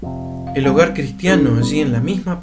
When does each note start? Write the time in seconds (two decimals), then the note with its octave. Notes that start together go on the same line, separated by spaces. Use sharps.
0.02 F2 C3
0.47 F5
0.64 G3 C4
1.27 C2 C#4 D#4 A4
1.61 G3 B3